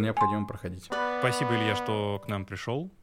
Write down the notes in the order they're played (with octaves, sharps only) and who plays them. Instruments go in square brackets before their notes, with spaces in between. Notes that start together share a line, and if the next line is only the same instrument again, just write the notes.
[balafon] G#5 C6
[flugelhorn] B3 [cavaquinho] B4 D5 [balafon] B5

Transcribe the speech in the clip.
необходимо проходить. Спасибо, Илья, что к нам пришел.